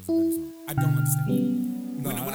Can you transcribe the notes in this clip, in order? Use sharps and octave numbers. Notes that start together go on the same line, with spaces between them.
E4
B2 D3 G5 F6
F#3 G3 B3 C#4